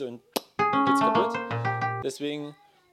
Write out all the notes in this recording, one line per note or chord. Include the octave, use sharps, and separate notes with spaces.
G#4
C#4
C#4
A3
A#3
C5
A#2
G4
G4